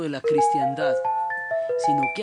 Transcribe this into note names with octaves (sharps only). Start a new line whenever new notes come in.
A#4
G#5
F5
C5
A5
A6
E5
B4
G#5
D7